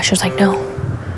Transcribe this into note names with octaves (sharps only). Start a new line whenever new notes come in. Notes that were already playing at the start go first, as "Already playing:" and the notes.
C3